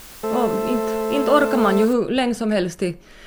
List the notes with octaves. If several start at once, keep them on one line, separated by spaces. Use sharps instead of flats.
A3 A4 C5 E5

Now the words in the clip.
Och inte, inte orkar man ju hur länge som helst till,